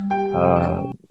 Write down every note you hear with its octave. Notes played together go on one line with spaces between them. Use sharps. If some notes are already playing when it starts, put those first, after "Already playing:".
Already playing: G3
G4 G5
C3
C#4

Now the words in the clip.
uh,